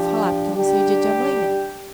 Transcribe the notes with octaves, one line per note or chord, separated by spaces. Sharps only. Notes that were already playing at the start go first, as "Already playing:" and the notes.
Already playing: F3 D4 G4
D3 G3 D4 G4